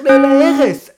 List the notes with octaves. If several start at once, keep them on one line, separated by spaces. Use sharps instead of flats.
C#4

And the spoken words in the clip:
לאל ההרס,